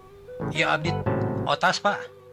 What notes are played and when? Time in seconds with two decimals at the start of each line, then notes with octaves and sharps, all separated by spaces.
0.40 A1 A2 C#3
0.55 D#4
0.85 G1 A4 B4 F#5
1.06 G#1 A2 C3 F#3 C#4 A5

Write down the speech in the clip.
ya Abdi otas Pak.